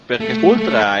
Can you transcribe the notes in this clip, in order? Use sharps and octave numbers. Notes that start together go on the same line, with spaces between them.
A3
A3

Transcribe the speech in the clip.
perché oltre a